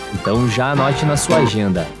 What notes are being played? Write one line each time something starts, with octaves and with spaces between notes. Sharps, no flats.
C#6
F#1 C2 A#5
F#2 D3 E3 A#3 C5 C#7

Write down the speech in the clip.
Então já anote na sua agenda.